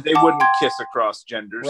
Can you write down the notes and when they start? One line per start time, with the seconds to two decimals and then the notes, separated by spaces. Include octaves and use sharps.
0.15 F#5 A5 D6
0.40 G5 C6 G#6